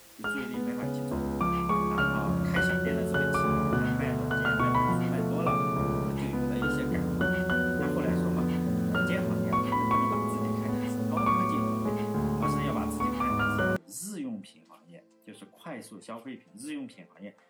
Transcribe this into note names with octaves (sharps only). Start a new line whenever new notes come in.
G#3 F6
B3
C#3
C#2
F3 D6
G#3 C#6
C#3 F6
F2
F#3 F#6
A3
C#3 F#6
D6
D2
B2 F#6
A3
A3 F#6
F6
B2 C#6
B5
F3
A3
C#3 D6
C#2
G#3
B3
D3 F6
F2
F#3 F#6
B3 F#6
D3
F2
B3
A2
F#3 F6
A2
B3 C#6
B5
A2
C#6
G#3
A2
B3
A2
D6
F#3 C#6
A2
G#3
D2
D3 C#6
D2
B3 C#6
D6
G#2
F6
F#3 F#6